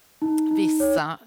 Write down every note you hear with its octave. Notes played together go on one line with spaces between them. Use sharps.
D#4
D#4
C#5